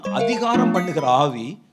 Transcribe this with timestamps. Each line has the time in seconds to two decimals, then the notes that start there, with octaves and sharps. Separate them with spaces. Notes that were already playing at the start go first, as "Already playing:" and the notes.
0.04 G3 C5 C#6
0.19 A#4 E5 F5
0.33 A5
0.54 F3 A3 B3 D4 F4
0.74 F5 D#6 B6 C#7
0.99 B5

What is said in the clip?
அதிகாரம் பண்ணுகிற ஆவி